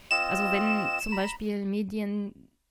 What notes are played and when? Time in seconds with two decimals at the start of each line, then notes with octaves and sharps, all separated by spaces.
0.11 C4 F4 D#5 E7
1.12 A#5 B5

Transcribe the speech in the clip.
Also wenn zum Beispiel Medien